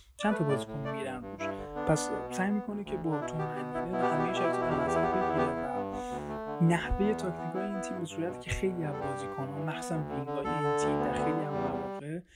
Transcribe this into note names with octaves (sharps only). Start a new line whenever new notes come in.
D5
A3 B4
A2 D5
A2
A3 D5
G2
G2
G2 E4
D3
B3 D4
B3
B2
B3
B3
D2
D2
D3
D4
B2 E4
B3 G4
B2 G4
B2 E4
B3 E4
G4
B2 E4
G4
B2 E4
G4
E4
B2
G4
E4
E2 G4
E4
E2 G4
E4
B3 G4
E4
E2 G4
E4
B3 G4
E4
B3
G2
B3
D2
A3
D3
D2
B3
E2
E3
B3
B3 E4
B3
G2
G2
B2
B2
E2
G3
A4
G2 G4
G2
G2
E3
B3
D2
D3
D3
D3 A4
D3
D2
B3
D3
G3
E2
G3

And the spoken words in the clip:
چند تا بازیکن میرن روش. پس سعی می‌کنه که با تومنینه و همه شرایط در نظر بگیره و نحوه تاکتیک های این تیم به صورتی که خیلی از بازیکن ها مخصوصا وینگای این تیم در خیلی هم مواقع